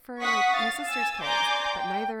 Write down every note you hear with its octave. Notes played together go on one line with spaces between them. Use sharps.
F#5 C#6 D#6 B6
F5 A6
G#5 E6 A6
D5 G#5 A#5 C6 D6 G6
G5